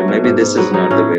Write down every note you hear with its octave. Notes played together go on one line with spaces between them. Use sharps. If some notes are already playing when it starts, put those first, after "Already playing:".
Already playing: F#3 A3 B3
B2
G#2
G#2
F#3 B3
F#3 D#4
A2 C#4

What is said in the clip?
maybe this is not the way.